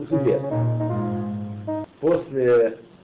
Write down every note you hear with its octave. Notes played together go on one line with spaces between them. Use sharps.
C#3 C#4
C#4
A#2 D#4
D#4
G#2 F4
D#4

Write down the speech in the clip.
на суде. После